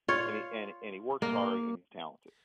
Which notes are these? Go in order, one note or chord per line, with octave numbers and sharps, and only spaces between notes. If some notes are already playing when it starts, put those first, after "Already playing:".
F4 C#5
A#3